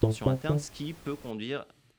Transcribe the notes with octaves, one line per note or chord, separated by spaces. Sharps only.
A2
C3
D3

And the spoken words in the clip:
tensions internes, ce qui peut conduire